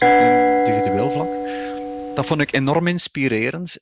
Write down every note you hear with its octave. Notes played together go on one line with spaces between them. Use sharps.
D4 B4 F#5 G#6 B6 C7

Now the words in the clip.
individueel vlak dat vond ik enorm inspirerend.